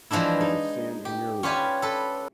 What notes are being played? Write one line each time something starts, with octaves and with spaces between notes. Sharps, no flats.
E3 F3 G#3 D4 E4
D#4
G4
C#4 F4 G4 B4 D5 G#5
A4 B4